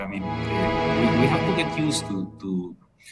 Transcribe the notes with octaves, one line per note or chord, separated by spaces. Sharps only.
A1 D#2 E3 E4 G#4